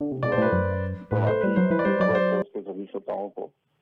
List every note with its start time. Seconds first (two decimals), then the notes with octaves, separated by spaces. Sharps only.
0.01 D3
0.12 C3
0.23 B2 D5
0.32 C5
0.38 A2 B4
0.53 F#2
1.11 A2 B4
1.27 A3 C5
1.41 G3 B4
1.56 F#3 C5
1.70 E3 B4
1.79 D5
1.85 G3 C5
2.00 F#3 D5
2.15 C5